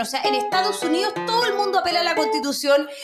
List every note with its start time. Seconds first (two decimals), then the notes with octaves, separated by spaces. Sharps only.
0.24 G#4
0.52 G3
0.82 B3
1.16 F3
1.42 B3
1.91 G#3
2.17 A4